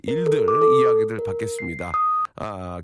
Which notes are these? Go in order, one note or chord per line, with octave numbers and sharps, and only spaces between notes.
A#4
A4
D6
A4
A#4
C7
D#6